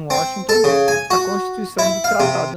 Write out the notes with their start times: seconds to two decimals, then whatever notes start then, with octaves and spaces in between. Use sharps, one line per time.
0.10 C4
0.49 A4
0.64 C#3
0.88 G#5
1.10 F#4
1.79 E4
2.04 F5
2.20 C3